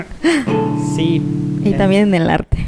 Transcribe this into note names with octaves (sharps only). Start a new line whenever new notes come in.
B1 A2 D3 G#4 A4